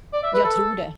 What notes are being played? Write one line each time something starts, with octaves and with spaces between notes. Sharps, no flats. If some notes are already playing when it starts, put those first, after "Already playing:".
D5
E5
B4
A4